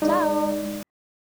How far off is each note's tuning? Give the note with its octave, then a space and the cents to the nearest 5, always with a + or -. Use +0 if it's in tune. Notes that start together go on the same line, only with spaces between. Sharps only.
G#3 -10 D#4 -20 D5 +0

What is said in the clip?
Ciao.